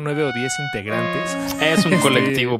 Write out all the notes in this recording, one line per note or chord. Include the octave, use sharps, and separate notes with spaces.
F#5
F3 F4 C#5 D#5
C#4
D#5
A2 D4 D#4 C6